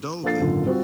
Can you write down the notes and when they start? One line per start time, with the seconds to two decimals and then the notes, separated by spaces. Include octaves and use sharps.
0.23 F3 A#3 D4 A4 A6 C7
0.39 G#1 F#2 A#2 D3
0.66 G3 C4 F4 F#4 C5